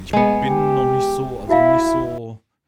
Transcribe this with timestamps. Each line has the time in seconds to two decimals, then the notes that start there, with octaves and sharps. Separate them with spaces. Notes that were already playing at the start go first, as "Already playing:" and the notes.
0.13 G#3 B3
0.46 G4
1.49 E4 F#4 E5 F5